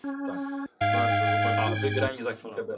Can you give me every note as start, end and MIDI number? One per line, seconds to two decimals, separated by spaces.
0.04 0.66 61
0.81 2.07 44
0.81 1.69 77
0.81 2.07 79
0.81 2.07 92